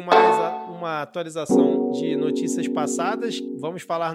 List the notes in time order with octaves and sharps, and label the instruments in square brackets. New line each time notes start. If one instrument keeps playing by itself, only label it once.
[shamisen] A3 F#4
[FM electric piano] G3 B3 C#4 F#4 G#4 A#4